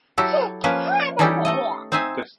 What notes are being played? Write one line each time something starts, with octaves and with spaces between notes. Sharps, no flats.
F#3 E4 F#4 G4 A4
F3 A#3 C#4 B4
E3 G3 C#4 D#4 G4 A4
A3 A4 D#5
C4 D#4 C5 E5 G#5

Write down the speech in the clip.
他的肥呀。对。